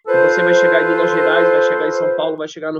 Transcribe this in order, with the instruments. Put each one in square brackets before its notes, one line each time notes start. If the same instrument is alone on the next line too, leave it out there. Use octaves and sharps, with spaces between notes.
[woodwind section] F4 A4 B4 C5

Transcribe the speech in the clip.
E você vai chegar em Minas Gerais, vai chegar em São Paulo, vai chegar no